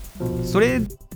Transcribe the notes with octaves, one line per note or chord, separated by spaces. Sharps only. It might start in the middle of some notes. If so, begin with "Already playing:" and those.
A#1 B2 F3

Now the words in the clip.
それ